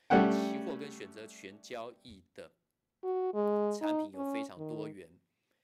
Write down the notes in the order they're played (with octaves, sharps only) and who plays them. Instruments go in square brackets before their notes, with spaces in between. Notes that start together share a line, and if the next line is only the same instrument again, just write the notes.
[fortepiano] G3 A3 C#4 F#5 G5
[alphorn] F#4
G#3
D#4
C#4
D#3